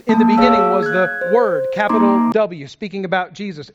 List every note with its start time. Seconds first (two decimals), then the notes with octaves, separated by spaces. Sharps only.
0.09 A3 A#3 A5
0.38 G#4 C#5 F5 E6
0.83 F#6 G#6
1.21 C5
1.89 A#3 D#4 A#5 C6 D6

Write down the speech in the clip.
In the beginning was the Word, capital W, speaking about Jesus.